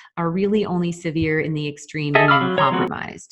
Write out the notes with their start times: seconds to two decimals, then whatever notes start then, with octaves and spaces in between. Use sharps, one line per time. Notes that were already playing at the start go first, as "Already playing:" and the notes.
2.15 G#4 A4 D#5 E5
2.28 F5 B5 D6 E6 F6
2.41 F#3
2.58 C#5 A#5 C6
2.72 F3 G#3 B3 C4 F#4